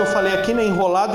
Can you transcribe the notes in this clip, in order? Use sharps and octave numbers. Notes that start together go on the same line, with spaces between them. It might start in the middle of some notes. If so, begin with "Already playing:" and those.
Already playing: D5 F#5
F5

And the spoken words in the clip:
eu falei aqui, né? Enrolado